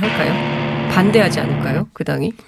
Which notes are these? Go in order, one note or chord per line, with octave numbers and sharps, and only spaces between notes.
D2 A#2